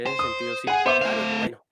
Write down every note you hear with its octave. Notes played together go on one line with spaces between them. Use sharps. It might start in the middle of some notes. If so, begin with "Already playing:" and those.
C5
D#6
G#4 F#5 G#5
B3 C5 E5 D6
A3 F5